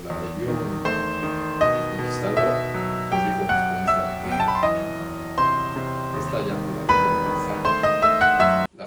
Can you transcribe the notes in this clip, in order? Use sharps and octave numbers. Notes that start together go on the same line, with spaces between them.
E2
D#3
A3 C5 C6
D#3
B2 D#5
B2
B2 E5
F#3
F#2 G4 G5
F#2 F#5 F#6
F#2 E5 E6
F#2
G5
A5
B5
C6
E3 D#5 D#6
E2
C3 C5 C6
C3
D#2
D#3
E1 B4 B5
D#3
A3 C5 C6
D#5 D#6
A3 E5 E6
F#5 F#6
F#2 E5 E6